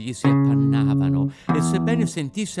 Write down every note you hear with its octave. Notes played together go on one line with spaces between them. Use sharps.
C#3
E2